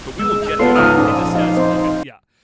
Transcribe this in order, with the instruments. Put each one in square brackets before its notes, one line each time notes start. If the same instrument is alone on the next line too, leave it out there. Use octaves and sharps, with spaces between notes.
[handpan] G#3 [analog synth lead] E6
[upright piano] B3 F4 [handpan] A4 [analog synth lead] C6
[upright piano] C#2 G#2 F6 [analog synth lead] D#6
[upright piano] A#1 [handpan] F3 C#4 D#4
[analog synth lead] D#4 [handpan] F5
[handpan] C4 C5